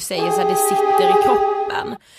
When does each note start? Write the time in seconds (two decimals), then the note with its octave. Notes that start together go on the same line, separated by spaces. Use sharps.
0.14 G4 G#4